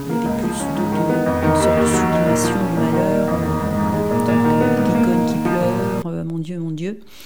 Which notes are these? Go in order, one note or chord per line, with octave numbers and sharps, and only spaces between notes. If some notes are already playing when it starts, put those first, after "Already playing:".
Already playing: C#3
A#3
C#2
F3
C#4
G#2
D#3
B3
F2
D#3
D#2
D#2
F#3
D#4
A#2
F3
C#4
A#2
D#3
A#3
F2
D#3
G#2
G#2
G#3
A#2
A#2
D#3
B3
G#2
A#3
D#3
D#3
F3
A#2
A#2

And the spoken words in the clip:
Il y avait plus de, de une sorte de sublimation du malheur voilà. Donc avec l'icône qui pleure mon dieu mon dieu.